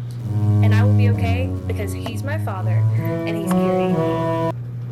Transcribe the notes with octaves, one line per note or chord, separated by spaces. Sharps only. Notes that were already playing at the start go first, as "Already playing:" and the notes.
G#2
F#2
F#2
G#2
A2
E3
F#3
E3